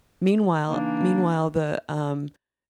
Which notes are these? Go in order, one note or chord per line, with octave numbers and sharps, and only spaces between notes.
C#3 E3 A#3 D4 D#4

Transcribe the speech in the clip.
Meanwhile, meanwhile, the um,